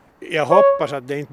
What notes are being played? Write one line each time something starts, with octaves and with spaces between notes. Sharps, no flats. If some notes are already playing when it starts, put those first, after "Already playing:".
C#5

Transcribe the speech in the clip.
Jag hoppas att det inte